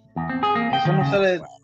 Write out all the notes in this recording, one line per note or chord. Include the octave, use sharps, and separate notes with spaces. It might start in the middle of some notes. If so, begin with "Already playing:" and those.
E2
C4
G#4
A#3
G5
D#3
C#3